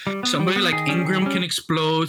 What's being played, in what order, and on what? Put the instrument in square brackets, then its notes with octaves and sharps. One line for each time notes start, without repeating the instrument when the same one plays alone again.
[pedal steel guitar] G3
B3
G3
B3
D#3 G#4
G3 C#4
D#3
G3 C#4